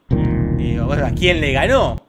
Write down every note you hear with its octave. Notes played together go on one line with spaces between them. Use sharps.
E1 C2 A#2 D#3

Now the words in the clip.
Y bueno, ¿a quién le ganó?